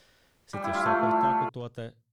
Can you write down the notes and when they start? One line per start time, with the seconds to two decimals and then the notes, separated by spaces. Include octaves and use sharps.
0.53 G3
0.64 E4
0.75 F4
0.86 A3